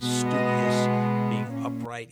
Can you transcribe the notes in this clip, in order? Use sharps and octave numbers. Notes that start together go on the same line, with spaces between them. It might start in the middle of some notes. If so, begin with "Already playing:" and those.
Already playing: B2 G#3 B3
D#5
A#2 A#3 C#4